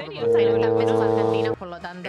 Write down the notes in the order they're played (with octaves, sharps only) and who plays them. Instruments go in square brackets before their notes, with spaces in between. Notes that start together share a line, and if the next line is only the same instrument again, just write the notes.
[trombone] A2 [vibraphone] A#4